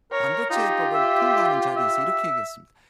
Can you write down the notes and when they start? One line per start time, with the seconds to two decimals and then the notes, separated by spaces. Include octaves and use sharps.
0.12 A#4 C#5
0.50 D#4 F4 G4
0.94 E5
1.77 E5